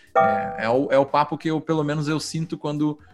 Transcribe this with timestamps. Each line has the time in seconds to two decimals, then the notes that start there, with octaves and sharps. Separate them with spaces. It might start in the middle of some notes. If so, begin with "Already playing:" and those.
0.16 B4 E5 G5 D6 D#6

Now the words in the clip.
É, é, o, é o papo que eu, pelo menos, eu sinto quando